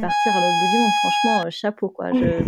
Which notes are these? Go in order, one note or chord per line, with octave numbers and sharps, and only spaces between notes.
G#5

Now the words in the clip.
partir à l'autre bout du monde, franchement euh, chapeau quoi, je,